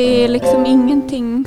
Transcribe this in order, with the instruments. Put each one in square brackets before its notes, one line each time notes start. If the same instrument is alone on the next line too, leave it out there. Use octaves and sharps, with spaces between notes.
[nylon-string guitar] D2 A#2 D5 E5
D#3 C4 G4 C#5 F5 A5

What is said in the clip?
är liksom ingenting